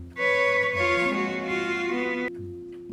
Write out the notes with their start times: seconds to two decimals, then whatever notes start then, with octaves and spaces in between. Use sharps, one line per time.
0.18 B4 C#5
0.75 F4 C#5
1.11 G#3 F#4
1.44 F4 F#4
1.93 B3